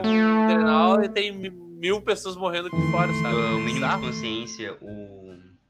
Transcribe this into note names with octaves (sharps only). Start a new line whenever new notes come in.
A3
F2 D#3 E3 A3 C6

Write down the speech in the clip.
um Grenal e tem mi- mil pessoas morrendo aqui fora, sabe? O mínimo de Bizarro. consciência, o.